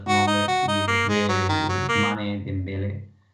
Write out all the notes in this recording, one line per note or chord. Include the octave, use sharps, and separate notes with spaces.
F#4
D#4
F#4
D#4
A#3
G#3
F#3
D#3
F#3
A#3